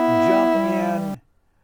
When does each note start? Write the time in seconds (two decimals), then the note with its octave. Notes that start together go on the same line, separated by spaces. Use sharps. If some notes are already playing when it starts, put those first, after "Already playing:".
Already playing: B3 E4
0.55 G3